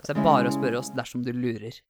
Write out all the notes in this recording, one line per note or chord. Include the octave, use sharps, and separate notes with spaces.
C#3 G3 G#3 C#4 E4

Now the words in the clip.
Så det er bare å spørre oss dersom du lurer.